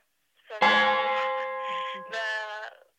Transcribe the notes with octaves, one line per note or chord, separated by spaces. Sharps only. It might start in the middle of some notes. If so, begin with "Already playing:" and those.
C5 G#5